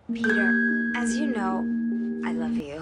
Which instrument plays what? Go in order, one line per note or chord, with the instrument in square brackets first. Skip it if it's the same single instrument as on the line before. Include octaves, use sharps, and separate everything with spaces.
[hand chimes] A#3
G6
G4 G#6
A#3
D#4
A#3
G4
A#3
D#4
A#3
G4
A#3
D#4